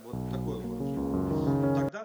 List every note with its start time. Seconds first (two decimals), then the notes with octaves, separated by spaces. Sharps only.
0.13 B1
0.31 B1
0.46 F#3
0.64 A#3
0.80 C#3
0.97 C#2
1.13 F#2
1.31 D#3
1.47 C#3
1.63 C#4